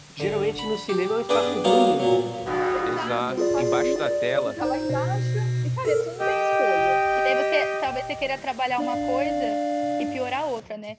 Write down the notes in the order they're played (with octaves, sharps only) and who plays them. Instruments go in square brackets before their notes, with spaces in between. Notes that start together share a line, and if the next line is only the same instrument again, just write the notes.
[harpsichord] D3
B5
G4
B3 D4 G#4 B4 D5 G5
F#3 G3 A#3 B3 F4 F5
A#2 F#3
[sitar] E2 G2 B2 [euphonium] F#4
[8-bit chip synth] F4 G#4 D5
D5
D#4 C5
B2
A4 A#4
[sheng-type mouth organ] G4 D#5 G5
[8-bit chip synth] D4 D5 F5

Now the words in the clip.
Geralmente no cinema é um espaço ruim ainda, né? Exato, Exato. embaixo ruim, da tela. Tá lá embaixo e sabe, a pessoa não tem escolha. E daí você, talvez você queira trabalhar uma coisa e piorar a outra, né?